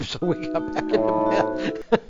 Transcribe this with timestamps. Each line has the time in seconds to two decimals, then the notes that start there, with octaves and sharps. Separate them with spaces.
0.22 D#4 F#4 B4 E5
0.57 A3 D#4 F#4
0.91 A2 G3 D#4 A4 D#5
1.26 B3 D#4 F#4 C5 E5
1.61 E4 A4 E5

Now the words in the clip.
So we got back into bed.